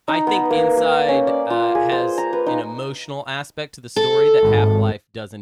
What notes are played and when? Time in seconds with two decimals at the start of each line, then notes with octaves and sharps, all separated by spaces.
0.08 D#4
0.27 B3
0.51 A#3
0.77 A#3
1.09 C#4
1.27 D5
1.50 F4
1.75 G#4
1.92 C5
2.18 A#5
2.33 B4
2.46 D#4
3.96 A4
4.43 G#1